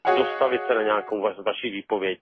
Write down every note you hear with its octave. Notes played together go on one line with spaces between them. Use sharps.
F#4 G#4 C#5 D#5 F5 F#5